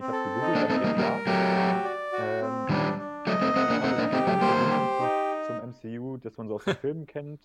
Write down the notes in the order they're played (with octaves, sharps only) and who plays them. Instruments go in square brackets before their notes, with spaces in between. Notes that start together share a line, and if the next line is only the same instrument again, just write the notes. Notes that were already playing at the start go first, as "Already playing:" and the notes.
Already playing: [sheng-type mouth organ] C4
A4
D#4
[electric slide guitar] A#3 D4
[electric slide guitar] A3 C4 [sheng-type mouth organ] D#4
[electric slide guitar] G3 A#3
[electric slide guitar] G3 A#3 [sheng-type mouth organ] A#4
[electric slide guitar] F#3 A3 [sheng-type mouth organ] G4
[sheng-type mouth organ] F#4
D5
F#4
C4
[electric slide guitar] D#3 G3 [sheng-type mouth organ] D4
[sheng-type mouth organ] D4
[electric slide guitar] F#3 A3 [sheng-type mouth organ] D#5
[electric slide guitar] A3 C4
[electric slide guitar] A3 C4 [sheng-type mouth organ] F#5
[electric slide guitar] A#3 D4
[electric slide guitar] A3 C4 [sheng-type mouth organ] D#4
[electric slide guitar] A#3 D4
[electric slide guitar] A3 C4 [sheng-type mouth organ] G4
[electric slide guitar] F#3 A3
[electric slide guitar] G3 A#3 [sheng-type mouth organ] C5
[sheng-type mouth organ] G4
D#4